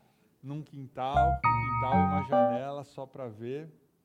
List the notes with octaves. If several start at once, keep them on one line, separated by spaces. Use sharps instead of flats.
C2 F5
C#2 A#2 A#5 D#6 C#7
F#2 F#3 G5
B3 D5 G5